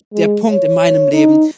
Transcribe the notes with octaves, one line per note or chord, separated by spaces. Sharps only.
G#3
C#5
D#4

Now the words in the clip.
der Punkt in meinem Leben,